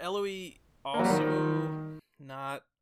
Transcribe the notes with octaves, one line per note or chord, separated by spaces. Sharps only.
A#3
F#3
G3
D#3